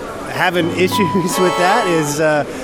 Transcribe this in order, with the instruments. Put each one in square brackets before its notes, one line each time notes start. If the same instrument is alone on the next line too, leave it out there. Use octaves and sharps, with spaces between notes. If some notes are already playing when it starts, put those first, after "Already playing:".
[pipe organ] G#2 F#3 B3 [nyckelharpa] C#4
[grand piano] B5
[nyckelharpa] A4 [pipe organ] C#5 D5 A#5 [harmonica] E5 G#5 C#6
[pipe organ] D4 A5